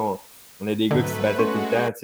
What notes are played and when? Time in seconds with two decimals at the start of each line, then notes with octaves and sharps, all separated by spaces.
0.91 G#1 D3 F#3 A3 B4
1.38 G#3 A3 B3 C#4 F#4 C6 C#6